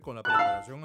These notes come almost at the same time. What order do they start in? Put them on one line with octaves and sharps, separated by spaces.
F#6 A5 E6 F5